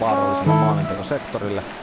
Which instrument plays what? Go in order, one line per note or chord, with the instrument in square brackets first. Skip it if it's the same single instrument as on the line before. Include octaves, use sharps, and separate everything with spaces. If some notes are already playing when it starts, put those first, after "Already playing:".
[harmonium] C#4
[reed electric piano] D#3 [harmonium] E4 A4
[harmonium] G2 E5